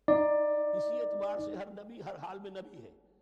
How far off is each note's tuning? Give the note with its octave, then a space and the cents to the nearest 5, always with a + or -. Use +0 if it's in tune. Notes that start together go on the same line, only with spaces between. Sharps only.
D#4 +5 D5 +15